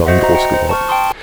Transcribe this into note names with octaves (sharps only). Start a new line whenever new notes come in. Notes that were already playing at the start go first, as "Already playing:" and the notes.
F#4 C5 D#5 E5 F#5
C5 D#5 A#5
G5 A#5 C#7
C5
A5 C#6 F6
G5 A5 C6 D#6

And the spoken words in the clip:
darin groß geworden.